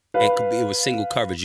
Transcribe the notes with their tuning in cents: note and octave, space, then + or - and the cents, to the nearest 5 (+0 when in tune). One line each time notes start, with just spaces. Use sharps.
B4 +0 F5 +0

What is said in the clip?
and could be- it was single coverage.